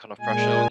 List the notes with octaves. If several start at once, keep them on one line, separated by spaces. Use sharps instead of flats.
A#2 G#3 G#5